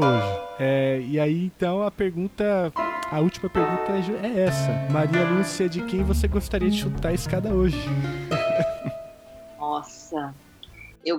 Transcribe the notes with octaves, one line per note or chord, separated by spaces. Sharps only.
B4 D5 F5
F4 E5 B5 C6
D#4 F#4 A4
C#3 A3 C4 D#5 A6
C#2 E5
E3 F3 D4 E4
A#3
D2
A#1
G#3
C#3
E1
A#2
D#3
B1
D4
C#3
F4
D#5 E5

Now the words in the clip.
hoje. É, e aí, então, a pergunta. A última pergunta é é essa. Maria Lúcia, de quem você gostaria de chutar a escada hoje? Nossa, eu